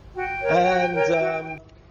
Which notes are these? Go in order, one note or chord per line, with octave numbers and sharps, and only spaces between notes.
F#4 G5
A#4 C#5
F#4
A#4 C#5
F#4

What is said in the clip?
and um,